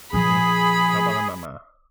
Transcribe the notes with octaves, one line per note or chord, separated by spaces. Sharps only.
A#2 F3 G#4 B5